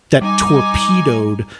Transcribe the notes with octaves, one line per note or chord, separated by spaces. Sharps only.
G3 D#4 G#5 D6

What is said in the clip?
that torpedoed